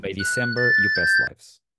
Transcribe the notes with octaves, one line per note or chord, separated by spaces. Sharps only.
F#6
A6
G6